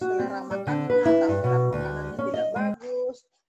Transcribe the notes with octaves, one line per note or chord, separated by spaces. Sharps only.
F#4
C4
G3
D3
B4
E4
G2
B2
D2
C#4
D#5
G#3